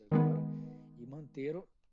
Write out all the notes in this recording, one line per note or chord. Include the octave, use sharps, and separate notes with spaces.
D#3 G#3 B3